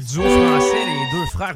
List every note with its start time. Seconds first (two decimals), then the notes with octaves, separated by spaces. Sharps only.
0.18 B3 G4 C#5
0.70 A#5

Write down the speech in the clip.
duo français, les deux frères